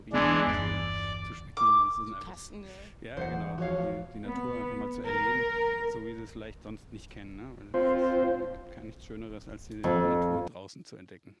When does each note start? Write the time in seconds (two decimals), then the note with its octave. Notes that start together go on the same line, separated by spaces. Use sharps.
0.13 E1 E3 G#3 B3 D4
0.47 G1 E2 D5
1.57 D6
3.17 D#1 E2 C5 F#5
3.58 F3 F#4 C#5 F5
4.25 B3
5.07 A#4
7.74 C4 F4 C5
9.84 F2